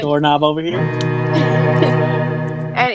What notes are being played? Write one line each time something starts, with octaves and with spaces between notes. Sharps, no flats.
B2 D#3